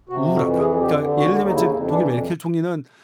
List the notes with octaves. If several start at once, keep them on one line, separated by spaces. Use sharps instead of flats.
C3 F#4
F2
F#4
E3
G#4
F2
D3 G4
D3
D#2 F#4
D#2
D#4
C#3 E4
F2
E3 D4
F2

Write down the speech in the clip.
우울하다. 그러니까 예를 들면 지금 독일 메르켈 총리는